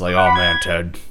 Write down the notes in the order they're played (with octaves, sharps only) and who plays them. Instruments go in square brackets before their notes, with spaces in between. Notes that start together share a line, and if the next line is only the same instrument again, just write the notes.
[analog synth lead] D6
F#5
B5
G#6